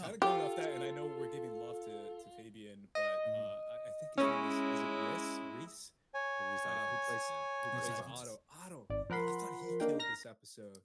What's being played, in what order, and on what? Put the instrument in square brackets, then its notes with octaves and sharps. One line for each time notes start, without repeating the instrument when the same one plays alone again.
[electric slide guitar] F4 [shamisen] G4 [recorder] A4
[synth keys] D#5
[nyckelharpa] G#3 E4 [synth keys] C#4
[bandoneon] C#5 G#5
[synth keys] G#1 D5
F3 A#4 F#5 B5 C6
A#3 D4 D#4 G5
A#5 F6 A#6